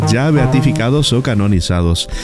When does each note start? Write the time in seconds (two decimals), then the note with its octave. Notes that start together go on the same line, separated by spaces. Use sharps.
0.02 D#3
0.36 D#3
0.44 C3
0.52 D#3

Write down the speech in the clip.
ya beatificados o canonizados.